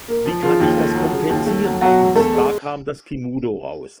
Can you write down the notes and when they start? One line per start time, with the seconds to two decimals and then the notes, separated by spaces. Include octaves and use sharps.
0.08 A#3
0.26 F3
0.43 C#3 F3 F4
0.60 D#2
0.77 A3
0.94 F#3
1.12 C#3
1.29 D#2
1.46 A3
1.64 F#3
1.81 B2 F#3 F#4
1.99 E2
2.16 E2 A3 A4
2.33 G#3